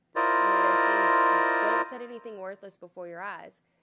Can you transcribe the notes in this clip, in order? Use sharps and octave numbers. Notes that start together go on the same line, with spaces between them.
E4 F4 A#4 C5 D5 D#5